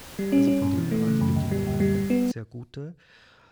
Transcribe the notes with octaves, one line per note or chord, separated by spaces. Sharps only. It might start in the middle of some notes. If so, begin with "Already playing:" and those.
G3
C#4
C#4
G2
E3
A3
C#3
F#2
D2
G3
D2
G3
G3
B3